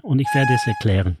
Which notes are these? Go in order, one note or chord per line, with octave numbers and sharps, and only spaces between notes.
G#5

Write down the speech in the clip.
Und ich werde es erklären.